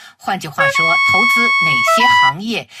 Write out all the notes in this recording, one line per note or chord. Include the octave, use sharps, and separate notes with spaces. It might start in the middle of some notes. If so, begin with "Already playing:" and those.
C#5
C#6
E5
B5